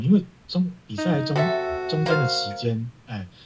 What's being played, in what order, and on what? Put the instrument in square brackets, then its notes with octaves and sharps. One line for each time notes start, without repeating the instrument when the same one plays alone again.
[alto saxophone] D#4
[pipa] C3 A4 E5 [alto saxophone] F#4
[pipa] A#3 C5 F5